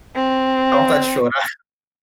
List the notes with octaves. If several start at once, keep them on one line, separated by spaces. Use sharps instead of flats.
C4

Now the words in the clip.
dá vontade de chorar?